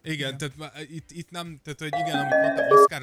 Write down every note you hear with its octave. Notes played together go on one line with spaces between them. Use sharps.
F5
C#4
D#5
E5
D5
G#4